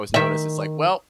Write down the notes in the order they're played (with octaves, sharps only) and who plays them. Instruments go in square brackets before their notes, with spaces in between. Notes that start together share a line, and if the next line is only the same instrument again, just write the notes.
[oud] D#3 E5